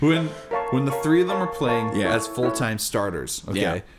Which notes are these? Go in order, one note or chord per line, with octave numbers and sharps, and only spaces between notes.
A4 C5 E5
A#4 C#5 F5 A5 C#6
A#4 C#5 F5 A5 C#6
A#4 C#5 F5 A5 C#6
A#4 C#5 F5 A5 C#6
E4 A4 C#5
E4 A4 C#5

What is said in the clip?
when when the three of them are playing Yeah. as full time starters, okay, Yeah.